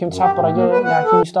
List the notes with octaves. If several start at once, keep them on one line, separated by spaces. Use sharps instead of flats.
F#2
G4
A2
A#3
B4
F#5
A4